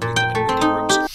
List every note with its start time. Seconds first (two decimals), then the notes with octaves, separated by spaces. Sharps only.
0.02 A#2
0.16 G5
0.35 A3
0.49 C4
0.61 D#4
0.89 G4